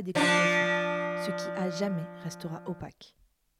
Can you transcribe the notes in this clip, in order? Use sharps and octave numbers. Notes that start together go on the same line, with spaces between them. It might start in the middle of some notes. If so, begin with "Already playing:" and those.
F3 D4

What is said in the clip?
d'explication, ce qui à jamais restera opaque.